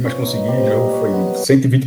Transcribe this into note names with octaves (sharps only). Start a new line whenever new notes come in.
A#2 B4 C#5
D#4
G3 C5 D5
D#4
A#2 B4 C#5
B3
B4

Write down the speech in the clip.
mas consegui. O jogo foi 120